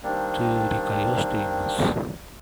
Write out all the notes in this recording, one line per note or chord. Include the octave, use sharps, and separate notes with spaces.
D#3 G3 A#3 C4 D4